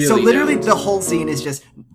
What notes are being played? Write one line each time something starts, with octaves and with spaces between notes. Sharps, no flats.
D#2 F#4
C#3 F#3 A3
F#2
D#3 A#3